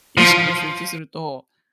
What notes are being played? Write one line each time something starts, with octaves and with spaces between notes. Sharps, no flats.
F3